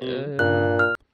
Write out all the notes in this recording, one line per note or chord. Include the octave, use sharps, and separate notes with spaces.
G2 A#2 F#6
F6